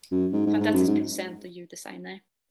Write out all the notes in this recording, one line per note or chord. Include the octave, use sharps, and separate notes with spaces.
F#2
G#2
G#2
G#2
F#2
G#2